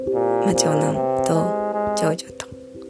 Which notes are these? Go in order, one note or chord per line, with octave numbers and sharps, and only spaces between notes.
A#2
A#2
C3
G#3
G#3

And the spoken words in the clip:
まあ、長男と長女と